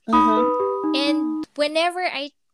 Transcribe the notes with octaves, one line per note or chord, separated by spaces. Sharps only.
D#4 B5 D#6
B4
G4
D#4
D#4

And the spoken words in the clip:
Mm-hmm. And whenever I